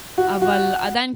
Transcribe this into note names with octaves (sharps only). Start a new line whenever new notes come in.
F#4
F#4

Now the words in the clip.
אבל עדיין,